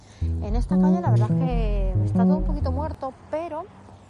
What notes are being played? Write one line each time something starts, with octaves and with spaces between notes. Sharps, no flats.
E2
F1
F#3
A#2
E3
F1
G#2
F#3
F1
E2